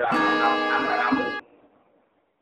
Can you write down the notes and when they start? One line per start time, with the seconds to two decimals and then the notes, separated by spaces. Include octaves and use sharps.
0.12 B3 D#4 G#4 A#4 D6 G#6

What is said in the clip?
nabi kan orang amuan.